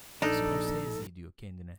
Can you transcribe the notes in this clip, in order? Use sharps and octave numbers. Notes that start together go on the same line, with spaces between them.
A#1 D4 D#4 A4